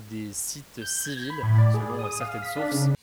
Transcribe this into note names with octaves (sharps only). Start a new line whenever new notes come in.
G6
G#6
B5
A2
D5
G#4
D#6
F5
B6
D4
C#3